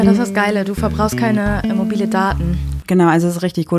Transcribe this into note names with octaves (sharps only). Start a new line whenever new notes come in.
G3
D#2
B2
F#1
A3
C#2